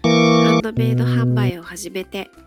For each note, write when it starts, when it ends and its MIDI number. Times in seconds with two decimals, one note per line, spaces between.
0.04 0.60 52
0.04 0.60 58
0.04 0.60 85
0.04 0.60 86
0.77 1.50 47